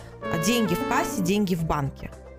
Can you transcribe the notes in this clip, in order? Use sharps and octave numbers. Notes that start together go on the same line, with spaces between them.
A3 C#5
B3
A4
C#4
D4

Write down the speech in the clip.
А деньги в кассе, деньги в банке.